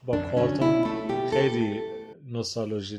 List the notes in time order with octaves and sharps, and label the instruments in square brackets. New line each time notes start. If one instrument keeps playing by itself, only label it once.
[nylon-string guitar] F#2 D4
D3 F#3 C#4
B2 E4
A3 A4
B2 G4
A3 A4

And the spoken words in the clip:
با کارتون خیلی نوستالژی